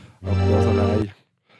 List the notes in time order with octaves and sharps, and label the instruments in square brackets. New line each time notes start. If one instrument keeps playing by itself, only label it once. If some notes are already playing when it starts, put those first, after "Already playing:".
[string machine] F#2 A#3 G4 D5 E6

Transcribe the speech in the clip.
Aber das allein